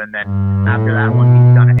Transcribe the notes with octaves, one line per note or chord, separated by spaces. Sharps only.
G2
A2
B2